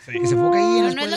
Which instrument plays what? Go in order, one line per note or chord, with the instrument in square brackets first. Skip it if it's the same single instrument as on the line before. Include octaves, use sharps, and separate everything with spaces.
[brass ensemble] F4